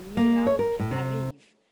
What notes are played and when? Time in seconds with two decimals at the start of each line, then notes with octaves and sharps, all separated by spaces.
0.17 A#3
0.47 C#5
0.59 A#4
0.80 A2
0.91 C3